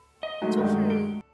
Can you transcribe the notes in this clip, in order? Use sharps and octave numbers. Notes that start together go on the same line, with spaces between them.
D#5
F#3 G#3 A3 D#4
G2 D#3 F#4
D7 G7